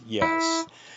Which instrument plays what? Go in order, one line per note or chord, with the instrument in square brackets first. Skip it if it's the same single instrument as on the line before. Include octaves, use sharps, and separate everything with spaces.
[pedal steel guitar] E4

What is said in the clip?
Yes.